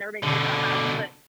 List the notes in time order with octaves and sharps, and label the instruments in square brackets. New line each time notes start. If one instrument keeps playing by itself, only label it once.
[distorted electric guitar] B2 D3